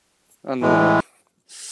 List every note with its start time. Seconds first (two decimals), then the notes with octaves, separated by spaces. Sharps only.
0.61 A2 E3 G#3